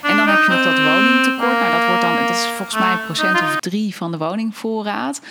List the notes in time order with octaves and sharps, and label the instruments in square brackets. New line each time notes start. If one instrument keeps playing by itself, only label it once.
[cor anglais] D4
D#4
C4
A#3
A3
D#4
F4
D#4